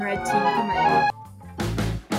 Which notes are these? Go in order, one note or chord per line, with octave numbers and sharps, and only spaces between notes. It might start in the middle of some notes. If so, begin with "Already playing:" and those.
Already playing: D#2 F#5
F3
C#3 G#5
D#2 B5
A#5
D#2
F#5
F#2 G#5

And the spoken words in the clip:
Red Team também.